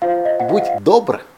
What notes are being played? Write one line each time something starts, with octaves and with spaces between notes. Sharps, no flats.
F4 C5 F5
D#5
F#5
F5
F5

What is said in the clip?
будь добр